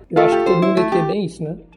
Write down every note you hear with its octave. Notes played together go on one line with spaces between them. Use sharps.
A3 F4 A4
G4
C5
E4
A3
G4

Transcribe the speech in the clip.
Eu acho que todo mundo aqui é bem isso, né?